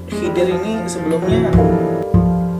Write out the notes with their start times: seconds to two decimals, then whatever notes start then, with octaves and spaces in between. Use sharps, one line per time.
0.12 G#3
0.24 G3
0.37 F#3
0.50 F3
0.74 F3
0.98 F3
1.22 E3 F#3
1.46 E3
1.70 F3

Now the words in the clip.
Khidir ini sebelumnya